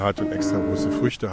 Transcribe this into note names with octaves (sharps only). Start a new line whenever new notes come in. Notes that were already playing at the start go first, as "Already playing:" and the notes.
D#4
G2
A3
G2